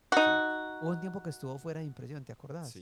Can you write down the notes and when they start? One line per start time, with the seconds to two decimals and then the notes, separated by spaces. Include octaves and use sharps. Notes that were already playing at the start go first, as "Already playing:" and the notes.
0.12 D#4 F#4